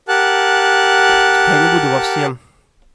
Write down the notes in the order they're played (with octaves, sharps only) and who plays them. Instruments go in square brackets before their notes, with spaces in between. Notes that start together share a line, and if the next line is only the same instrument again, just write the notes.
[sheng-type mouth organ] G4 A#4 F#5 A5 F#6